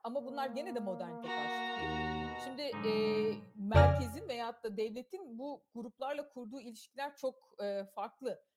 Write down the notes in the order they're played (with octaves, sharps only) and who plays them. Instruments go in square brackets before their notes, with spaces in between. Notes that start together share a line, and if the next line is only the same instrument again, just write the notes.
[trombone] A#3
[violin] F#4 A#5
[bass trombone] D#2
[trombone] B2
[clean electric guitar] G#2 D3 [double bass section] B2 F#3 G#3 [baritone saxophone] D#4
[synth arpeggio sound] F2 C#3 D5 G#5 F6 A#6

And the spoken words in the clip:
Ama bunlar gene de modernite karşıtı değil. Şimdi e, merkezin veyahut da devletin bu gruplarla kurduğu ilişkiler çok e, farklı.